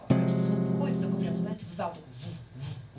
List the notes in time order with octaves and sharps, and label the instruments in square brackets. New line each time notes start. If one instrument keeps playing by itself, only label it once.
[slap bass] C3 F3 F#3 G#3